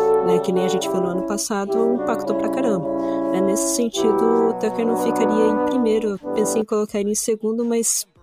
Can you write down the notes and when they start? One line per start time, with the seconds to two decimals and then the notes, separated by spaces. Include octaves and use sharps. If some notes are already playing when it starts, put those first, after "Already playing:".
Already playing: C#3 G3 F#4 A4
0.54 F#4 A4
0.82 E4 G4
1.11 C#4 E4
1.67 C#3 G3 E4 G4
1.96 D4 F#4
2.25 C#4 E4
2.82 C#4 E4
3.95 B2 F#3 E4 G4
4.81 B3 D4
6.23 A2 E3 G3 B3 D4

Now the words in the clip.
né? Que nem a gente viu no ano passado, impactou pra caramba. É, nesse sentido, o Tucker não ficaria em primeiro. Pensei em colocar ele em segundo, mas